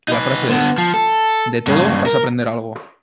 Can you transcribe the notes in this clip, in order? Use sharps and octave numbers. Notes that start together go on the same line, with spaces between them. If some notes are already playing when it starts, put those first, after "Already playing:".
D#4 B4
D3 B3
F3
A4
G2 C#3
A#4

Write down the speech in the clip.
La frase es, de todo vas a aprender algo.